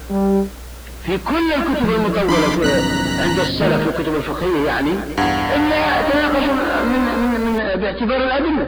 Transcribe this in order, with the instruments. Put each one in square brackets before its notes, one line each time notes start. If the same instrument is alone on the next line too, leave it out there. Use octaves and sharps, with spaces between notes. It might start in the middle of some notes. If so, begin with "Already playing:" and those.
[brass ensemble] G3
[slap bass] F3 F#3
[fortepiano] D#3 [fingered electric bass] D4 [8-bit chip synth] B5 C6 D6
[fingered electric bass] G1 B2 C#4 [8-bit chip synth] A#5 F#6 B6
[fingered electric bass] D#3 G#3 [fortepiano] A#3 D#4 D#5
[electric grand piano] E2 G2 [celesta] F5 F#5 G#6
[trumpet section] G3 C#5
[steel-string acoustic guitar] D4
[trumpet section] A4 B4 C5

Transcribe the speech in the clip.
في كل الكتب المطولة في عند السلف في الكتب الفقهية يعني إلا تناقش من, من, من باعتبار الأدلة.